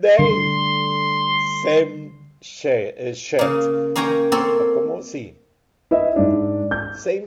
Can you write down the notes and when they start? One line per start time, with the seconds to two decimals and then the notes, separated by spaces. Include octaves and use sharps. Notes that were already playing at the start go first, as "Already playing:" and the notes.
0.19 D3 G3 C6
3.39 C#3 A#3
3.96 A#3 C#4 C#5 G5 A#5
4.32 A#3 C4 A4 C#5
5.91 E4 B4 D#5 E5
6.16 G#2 D4
6.71 G6